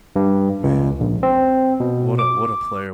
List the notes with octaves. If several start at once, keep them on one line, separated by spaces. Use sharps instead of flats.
G2
C#2
A#1
C4
B2
D6